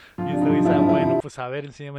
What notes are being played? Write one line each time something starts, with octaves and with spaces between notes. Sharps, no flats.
F3 F4
C3 D4
D#4
F3
F3 E4
F3
E4
C3